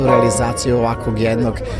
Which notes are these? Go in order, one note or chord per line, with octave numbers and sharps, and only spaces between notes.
C5 C#5 F5 A#5 C#6